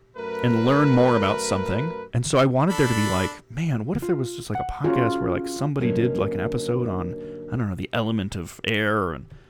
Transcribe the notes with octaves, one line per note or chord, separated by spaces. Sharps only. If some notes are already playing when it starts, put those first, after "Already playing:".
F#2 A3 A#4 B4
D4 A4 B5
F4
F#5
C#4 F4 F#4 G#4
G2 D3 F#3 A#3 C#4 D#4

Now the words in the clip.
and learn more about something. And so i wanted there to be like man what if there was just like a podcast where like somebody did like an episode on i don't know the element of air and